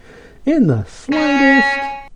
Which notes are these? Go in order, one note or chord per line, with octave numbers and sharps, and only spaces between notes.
C#4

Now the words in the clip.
In the slightest,